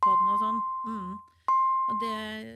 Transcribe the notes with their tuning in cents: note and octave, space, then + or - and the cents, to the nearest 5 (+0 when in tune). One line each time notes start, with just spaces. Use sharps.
C6 +0
C6 +15